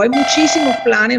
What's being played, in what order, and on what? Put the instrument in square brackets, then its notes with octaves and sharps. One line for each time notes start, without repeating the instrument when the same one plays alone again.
[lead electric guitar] E5 F5 [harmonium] G5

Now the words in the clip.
Hay muchísimos planes.